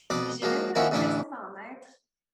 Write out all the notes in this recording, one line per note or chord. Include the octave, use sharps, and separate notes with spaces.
F2 B2 D5 D#6
F3 F#3 G#3 A#3
D#3 F3 A#3 C#4 E4 F#4
A1 D2 C#4 D4 E4 G#5